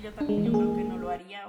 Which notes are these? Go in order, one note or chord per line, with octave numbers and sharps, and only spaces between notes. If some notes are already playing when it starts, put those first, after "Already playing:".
D4
G#3
E3
A#3
G#4